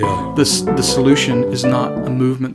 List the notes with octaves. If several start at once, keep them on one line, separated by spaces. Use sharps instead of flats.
A1 B5
C4
G2
F#3
C2 A4
C4
B4
C3
A4
G3
G2 B4
G2
D3 D5
A3
B1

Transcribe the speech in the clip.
Yeah. This the solution is not a movement.